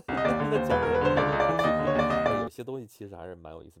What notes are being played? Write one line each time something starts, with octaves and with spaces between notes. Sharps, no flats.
C2
D#5
D#2 D5
D3
D#2 C5
E1 B4
E1 A#4
B4
D3 C5
C#2 D5
C#2 D#5
D5
E3
D5
D#2 D#5
D3
C#5
D#2 D5
C2 D#5
A#2 D5